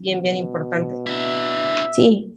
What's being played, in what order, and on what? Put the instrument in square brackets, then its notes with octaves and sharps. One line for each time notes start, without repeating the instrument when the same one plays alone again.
[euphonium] B2
[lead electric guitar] D4 E4 [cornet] E5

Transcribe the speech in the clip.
bien, bien importante. Sí,